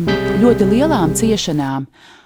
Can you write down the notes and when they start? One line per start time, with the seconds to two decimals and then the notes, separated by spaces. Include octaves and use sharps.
0.06 B1 C3 G3 G#4 G6 B6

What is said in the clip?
ļoti lielām ciešanām